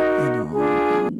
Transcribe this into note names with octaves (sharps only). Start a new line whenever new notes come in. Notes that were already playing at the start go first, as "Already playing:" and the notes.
Already playing: D#4 F#4 A#4 D#5
D4 F4 G#4